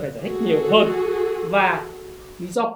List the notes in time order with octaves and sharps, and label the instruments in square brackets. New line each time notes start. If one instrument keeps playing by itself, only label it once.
[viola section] F#4 G#4 A4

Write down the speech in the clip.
phải giải thích nhiều hơn. Và lý do